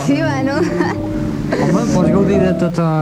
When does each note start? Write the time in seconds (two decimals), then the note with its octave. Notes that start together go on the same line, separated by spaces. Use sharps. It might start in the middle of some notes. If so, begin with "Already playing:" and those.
Already playing: E5
0.09 C#3
0.24 G#2
0.39 G#2
0.54 F3
0.68 F3 D5
0.83 G#2
0.99 G#2
1.14 D2
1.28 D3
1.44 G3
1.58 D2 C#5
1.73 D3 D5
1.88 D2 C#5
2.03 E2 D#5
2.18 E2 D#5
2.33 E2 E5